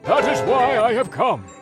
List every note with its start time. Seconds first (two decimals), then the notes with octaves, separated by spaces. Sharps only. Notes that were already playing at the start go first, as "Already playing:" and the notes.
0.04 A4 C5 D5 F5
0.17 G4 G#4 B4 C5 E5 A5
0.46 G4 G#4 A#4 A#5
0.58 E5 F#5 A#6 D7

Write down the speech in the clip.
That is why I have come